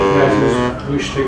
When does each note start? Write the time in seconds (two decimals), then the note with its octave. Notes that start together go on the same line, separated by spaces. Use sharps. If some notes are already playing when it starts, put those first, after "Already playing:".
Already playing: G2
0.28 G#2
0.41 A#2
0.54 B2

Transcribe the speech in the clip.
ihtiyacımız var. Bu işte